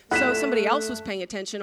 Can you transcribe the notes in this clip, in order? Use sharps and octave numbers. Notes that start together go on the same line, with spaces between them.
A3 B3 E4 A4 F#6 B6 E7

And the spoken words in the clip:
So, somebody else was paying attention.